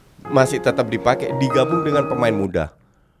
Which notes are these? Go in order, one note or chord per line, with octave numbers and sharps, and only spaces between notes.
F3 G#4
F3
C#4
A#3 A#4
F3 C#5
D#4 A#5
D#3 D#6
D#3 D#6
C#4 D#6
D#3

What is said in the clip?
Masih tetap dipakai digabung dengan pemain muda.